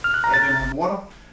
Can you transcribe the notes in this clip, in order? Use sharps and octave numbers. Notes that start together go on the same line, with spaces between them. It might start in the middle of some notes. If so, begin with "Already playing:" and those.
F6
F#6
A#5
A6